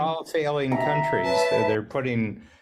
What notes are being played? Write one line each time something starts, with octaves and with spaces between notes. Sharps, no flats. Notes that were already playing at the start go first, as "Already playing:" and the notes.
E5 A#5
B4 C#5 A5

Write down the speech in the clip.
all failing countries. They're putting,